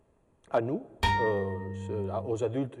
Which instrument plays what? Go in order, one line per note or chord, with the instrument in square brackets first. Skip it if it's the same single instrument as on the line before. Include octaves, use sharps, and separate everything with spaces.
[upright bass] G2 [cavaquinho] A#4 A#5